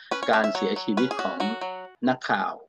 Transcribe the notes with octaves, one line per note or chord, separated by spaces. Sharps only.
C#4 B4
C#5
C#4 E5
E5
F#3 C#5
F#3
C#4 B4
G#4
C#4 F#4
F#3 F#4
F#3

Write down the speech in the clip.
การเสียชีวิตของนักข่าว